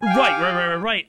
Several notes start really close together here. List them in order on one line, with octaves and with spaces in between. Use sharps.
G#5 F5 G5 G4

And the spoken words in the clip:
Right, right, right, right, right.